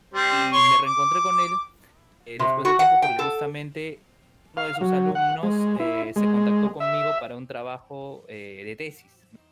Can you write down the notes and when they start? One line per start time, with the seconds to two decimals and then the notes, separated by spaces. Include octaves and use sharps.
0.14 G3 C4
0.52 C#5 C6 C#6
0.86 D6
2.39 C3
2.65 F#4
2.79 F#5
3.02 G5
3.19 A4
4.57 F5
4.81 F#3
5.15 F#5
5.43 G#3
5.80 E4
6.16 G#3
6.80 E5